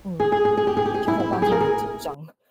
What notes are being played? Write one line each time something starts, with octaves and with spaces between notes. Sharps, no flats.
G#4
G#4
G#4
G#4
G4
G#4
G4
G#4
E4
E4
G4
G#4
A#4
G#4